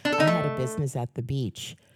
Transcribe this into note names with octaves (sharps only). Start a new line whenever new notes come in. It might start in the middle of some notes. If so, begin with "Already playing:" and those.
D4
A4
D#4
A3